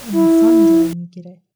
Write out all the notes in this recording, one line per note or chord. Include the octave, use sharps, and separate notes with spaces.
E4